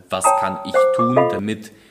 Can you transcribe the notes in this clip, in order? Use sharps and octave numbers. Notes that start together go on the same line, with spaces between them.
C#5 G5 A5 A#5 D#6
C5 F#5 D6
D6
F4 A4 D#5 F5 F#5 B5